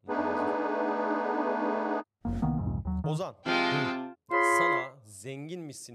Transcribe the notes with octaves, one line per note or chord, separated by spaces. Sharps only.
A3 B3 D4 D#4 G#4 B4
F1 A#3
C2 D#3 A#3 B3
C2 F2 G#2
D#2 F#3
D#3
C3 F3 G#3 F4 G5 A5
F4 G#4 C#5 B5 C6